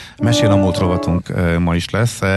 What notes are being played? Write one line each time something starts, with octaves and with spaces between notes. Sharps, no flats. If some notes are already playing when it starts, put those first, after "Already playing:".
F3 B3 C#4 D4
D3 D#3 E4 G#4 C#5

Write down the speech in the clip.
Mesél a múlt rovatunk ma is lesz.